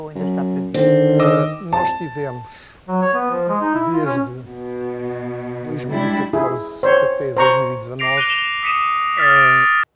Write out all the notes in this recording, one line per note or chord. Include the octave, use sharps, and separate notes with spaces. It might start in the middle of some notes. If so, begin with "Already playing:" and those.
F#2
D3 D#3 C4
D#5 D6 E6
A5
F#3
C#5
B3
F3
G#3
D#4
E4
F4
C#4
B2
G3 G#3 D4 E4
E4 G#4
C5 C#5
C5 A#5 C#6
D6 A#6 C7 D7 F7
F#6 D#7 F7 G7
E7 G7
D#6 B6 C#7 D#7 E7
D#6 F6 A6 B6
A6 D7